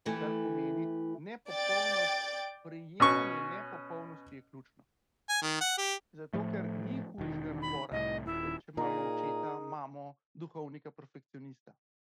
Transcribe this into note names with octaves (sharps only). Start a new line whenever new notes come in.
E3 A3 E4 G4
D5 G5 D6 A6
B2 C#4 C#6
G#5
D#3
F#5
G4
A2 F3 A3
E1 D#3
B5
C2 A2 D#5
D#1 E4
A#2 D#4 G#4 A#4